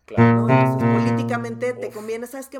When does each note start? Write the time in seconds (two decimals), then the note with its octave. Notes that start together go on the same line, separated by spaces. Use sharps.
0.18 A#2
0.49 C3
0.80 A#2